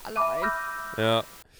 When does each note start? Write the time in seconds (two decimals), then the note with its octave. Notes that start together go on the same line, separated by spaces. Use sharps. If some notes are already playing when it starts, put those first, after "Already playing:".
0.16 E5 B5 D6 D#7
0.42 B5 D6 E6 F6 G6 A#6